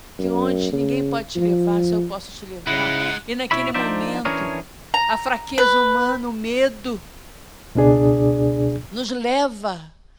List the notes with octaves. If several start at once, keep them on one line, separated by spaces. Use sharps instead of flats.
F#2
C#3
F3
C#3 G#3 D#4 E4 F#5
B2 G#3 E4 C#5 E5 B5
F3 D4 D#4 C5 D5 E5
E3 C#4 D4 G#4 A#4 C#5
A#5
B4
C#2 B2 D4 G#4 D5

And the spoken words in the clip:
que onde ninguém pode te levar, só eu posso te levar. E naquele momento, a fraqueza humana, o medo, nos leva,